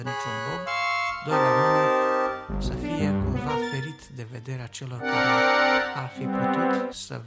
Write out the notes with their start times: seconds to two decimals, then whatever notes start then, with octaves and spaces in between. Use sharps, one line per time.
0.06 G#4 C#5 B5 F#6
0.67 F5 C6 C#6 E6
1.31 C4 D#4 G4 A#4 A5
2.48 G1
2.63 B1
2.83 D4
2.99 G2
3.21 C#2
3.34 B3
3.48 A#4
3.62 A6
5.00 C4 D4 G4 A#4 D5 F#5
6.15 G3 B3 C4